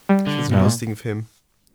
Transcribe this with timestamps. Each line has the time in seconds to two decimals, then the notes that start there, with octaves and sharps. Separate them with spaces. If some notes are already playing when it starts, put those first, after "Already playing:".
0.09 G3
0.27 D3
0.53 A#2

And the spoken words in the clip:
Ich find's einen Ja. lustigen Film.